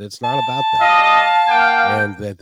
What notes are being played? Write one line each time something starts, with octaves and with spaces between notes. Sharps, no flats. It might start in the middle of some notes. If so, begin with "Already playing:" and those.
A5
G3 D#5 F5
A#3 F#5 G5